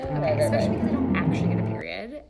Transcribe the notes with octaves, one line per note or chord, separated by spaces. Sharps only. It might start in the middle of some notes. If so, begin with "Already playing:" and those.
D3
A2
A2
A3
F2 G3
A3
C3
A#3
F2 C4
C3 G3
F3
A2 D#3
F3
A2
A2